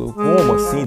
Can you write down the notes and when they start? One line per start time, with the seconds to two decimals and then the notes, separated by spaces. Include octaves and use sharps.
0.16 G#3
0.65 F3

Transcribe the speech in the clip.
Como assim?